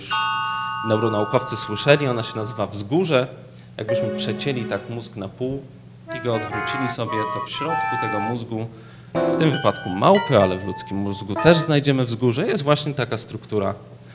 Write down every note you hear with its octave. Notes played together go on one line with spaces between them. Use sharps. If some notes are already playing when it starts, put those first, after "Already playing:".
A5 C#6 D#6 F#6 F7
G#3 F#4 C#5
E4
D#4 F#5 D#6
F4 F#4 G#4
D#5 B5 C#6
B5 C6 E6
G5 A5 E6
E3 F3 C4 D4 E4 F#4
G5 F#6 G6
A#4 B5
A5
E4 A4 D#5 A5